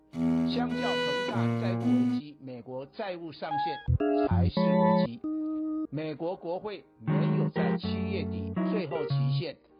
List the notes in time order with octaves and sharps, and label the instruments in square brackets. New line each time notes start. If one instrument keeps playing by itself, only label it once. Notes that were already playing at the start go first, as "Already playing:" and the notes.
[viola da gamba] E2
B4
A#2
B3
[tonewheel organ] G#5
E2 B2
D4 G#4 E5 F5
F#2 F3
F3 G#3 C#5 A5 B5
D#4
[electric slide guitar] D#3 F#3 G#3
F3 G#3 G4 A#4
F#2 A3
F#3 D#4 E4
G4 A#4
C#3